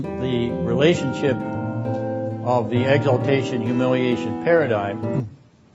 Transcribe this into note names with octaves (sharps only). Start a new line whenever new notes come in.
E2 E3 G3
E2 E3
F2 F3 C4
F#2 F#3
F#3
G2 D#3 G3
G#3
A2 A3
C3
A#2 A#3
A2 A3 C4
C4
B3
A#2 D#3 A#3
D4
C#4
C3 G3 C4
E3
B3
A2 E3 A3
A#2 G3 A#3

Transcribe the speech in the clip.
the relationship of the exaltation humiliation paradigm,